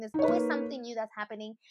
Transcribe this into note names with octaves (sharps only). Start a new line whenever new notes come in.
A#3 D#4 B4 C#5